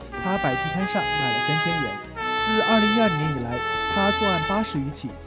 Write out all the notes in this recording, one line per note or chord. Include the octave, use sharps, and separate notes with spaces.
G4
G#4
A4
A4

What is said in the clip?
他摆地摊上卖了三千元。自二零一二年以来，他作案八十余起，